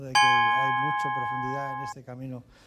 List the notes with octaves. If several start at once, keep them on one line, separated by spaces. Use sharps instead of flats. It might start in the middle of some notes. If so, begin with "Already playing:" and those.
G#5 C6 G#6 C#7 G7